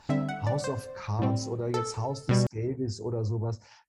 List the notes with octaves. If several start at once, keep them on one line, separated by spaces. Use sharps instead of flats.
D3 G3 C4 E5
F#5
D5
C5
A2 G3 C4
A4
B2 G3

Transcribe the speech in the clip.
House of Cards oder jetzt Haus des Geldes oder sowas.